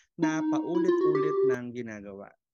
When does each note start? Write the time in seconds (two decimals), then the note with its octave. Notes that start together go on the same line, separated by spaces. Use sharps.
0.22 D#4
0.75 E4
0.88 F4
1.01 F#4
1.15 G4